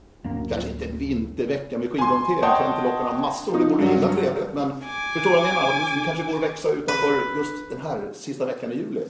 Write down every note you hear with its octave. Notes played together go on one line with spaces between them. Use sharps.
D1 F#2 A#3 D4
G#5 C6
C#5 D#5 F#5 G5 A5 C6
F3 D#4
G2 F#3
G#5 D6
B4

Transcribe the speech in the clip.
Kanske inte en vintervecka med skidorientering, tror jag inte lockar några massor. Det vore ju himla trevligt. Men förstår du vad jag menar? Det kanske går att växa utanför just den här sista veckan i juli.